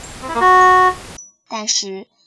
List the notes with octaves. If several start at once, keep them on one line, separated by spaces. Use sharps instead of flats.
C4
E4
A#3
F#4